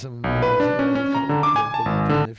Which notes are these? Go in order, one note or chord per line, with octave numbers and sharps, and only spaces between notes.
B1
B4
D4
C#4
C#4
A#5
D3
D6
G#5
A5
G#1
D3